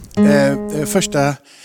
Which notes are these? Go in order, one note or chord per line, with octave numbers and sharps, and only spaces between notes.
G#3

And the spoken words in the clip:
eh, eh, första,